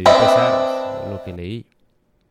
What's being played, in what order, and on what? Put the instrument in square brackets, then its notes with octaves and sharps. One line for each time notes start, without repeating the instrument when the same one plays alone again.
[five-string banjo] C4 D4 B4 D#5 E5